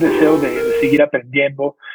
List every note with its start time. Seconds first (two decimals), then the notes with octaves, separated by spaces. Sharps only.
0.05 D#4 F4 G4 G#4 B4
0.28 A4
0.56 A#4